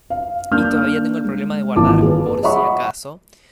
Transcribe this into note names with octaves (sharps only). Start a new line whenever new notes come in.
F5
A#3 D4 F6 G6
G#3
G#1 E3 A#3 F4 A5 D6
G#4 B4
C#5 D#5 E5 F#5 B5 C#6